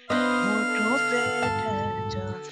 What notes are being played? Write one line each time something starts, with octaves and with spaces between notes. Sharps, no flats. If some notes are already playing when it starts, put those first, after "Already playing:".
B3 D4 B4 C5 D#5 F5 D#6
A4
A5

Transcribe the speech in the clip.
होठों पे ठहर जा।